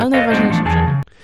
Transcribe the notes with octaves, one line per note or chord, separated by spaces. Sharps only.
A4 B4 C#5 D#5 F5
G3 B3 D4 F#4 C5 D#5
E3 F3 A3 D4
E2 F#3 G#4 G#5 A5
C#3